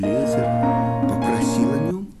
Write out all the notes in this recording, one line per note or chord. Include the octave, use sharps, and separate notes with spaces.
A#3 D#5
A#2
F5
A#2
C#4 A#5
A#2
C#4
A#2 G#5
C#4
C#4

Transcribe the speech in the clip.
Лезер– попросил о нем